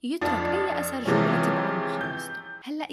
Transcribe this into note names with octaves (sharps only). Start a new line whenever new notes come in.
F2 F3 D4 A6
C3 E3 F3 G#3 C#4
G6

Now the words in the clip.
يترك أي أثر جواتي بعد ما خلصته. هلأ